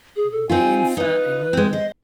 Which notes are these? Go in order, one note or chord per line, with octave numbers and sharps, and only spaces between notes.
G#4
A4
C4 D#4 F4 G#5
D#4 F4 B4
G#3 C4
C5 D#5